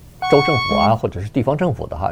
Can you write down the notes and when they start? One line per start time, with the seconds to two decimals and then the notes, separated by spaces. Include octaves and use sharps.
0.22 F#5 C#6
0.71 G#3